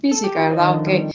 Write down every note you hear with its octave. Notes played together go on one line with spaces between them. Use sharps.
A4
G4
F4
C4 D#4
D#3
D3 F3
D#3 G3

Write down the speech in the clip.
física, ¿verdad? Ok,